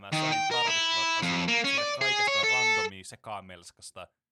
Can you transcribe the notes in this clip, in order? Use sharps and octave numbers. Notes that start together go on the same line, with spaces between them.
D#3
G5
A#4
E4
F2
A#3
C#4
D5
G#4
C#5
A4